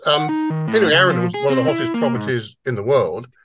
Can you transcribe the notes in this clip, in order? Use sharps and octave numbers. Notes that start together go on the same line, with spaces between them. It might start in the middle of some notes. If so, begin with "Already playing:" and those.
F#5
D#4
D#3
A2
C#3
F3
G#4
C4
E4
A#3
G#2